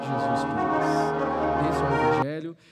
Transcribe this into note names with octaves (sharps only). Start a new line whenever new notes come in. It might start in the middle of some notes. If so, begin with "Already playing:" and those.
Already playing: D#2 C#3
D#2 C#3 F#4
D#4
F4
C#4
D#2 C#3 C4
D#4
F4
F#4
D#2 D#3 A#4